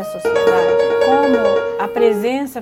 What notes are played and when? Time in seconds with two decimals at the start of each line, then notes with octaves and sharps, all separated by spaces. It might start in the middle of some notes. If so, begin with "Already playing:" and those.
Already playing: D#5
0.25 A#4
0.36 C#5
0.47 A#4
0.58 C#5
0.68 A#4
0.79 C#5
0.90 A#4
1.01 C#5
1.12 A#4
1.23 C#5
1.33 A#4
1.45 C#5
1.56 A#4
1.97 G#4